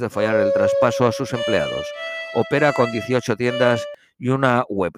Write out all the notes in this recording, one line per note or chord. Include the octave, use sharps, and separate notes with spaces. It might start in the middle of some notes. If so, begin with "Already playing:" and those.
C#5
D5
E5
E5
D5